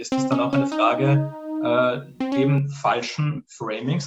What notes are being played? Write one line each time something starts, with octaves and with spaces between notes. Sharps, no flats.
C4
C#4
C#4
D#4
C4
C#4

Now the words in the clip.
Ist das dann auch eine Frage äh, eben falschen Framings?